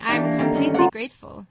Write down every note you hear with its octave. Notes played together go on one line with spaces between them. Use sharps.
E3 D4 D#4 G4
A#3
D3 D#3 G3
G2 C#4 D#5
A#3 F4 F#5